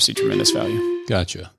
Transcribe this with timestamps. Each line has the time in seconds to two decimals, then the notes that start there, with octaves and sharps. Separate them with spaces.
0.16 G4
0.31 F4
0.46 E4
0.61 F4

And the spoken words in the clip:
see tremendous value. Gotcha.